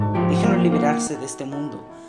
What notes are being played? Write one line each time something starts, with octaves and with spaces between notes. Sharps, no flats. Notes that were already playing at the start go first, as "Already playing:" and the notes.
Already playing: G#2
F3 G4
A#3
A#3